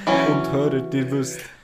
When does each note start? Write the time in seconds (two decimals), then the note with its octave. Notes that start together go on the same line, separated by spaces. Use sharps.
0.07 E3 F#3 C#4